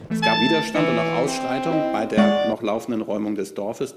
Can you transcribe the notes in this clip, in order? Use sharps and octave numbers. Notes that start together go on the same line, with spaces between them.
E3 A3 E5
A5
E3 C#7
C4
E4 D#5
G#3 D5 F#5 C#6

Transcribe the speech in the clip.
Es gab Widerstand und auch Ausschreitung bei der noch laufenden Räumung des Dorfes.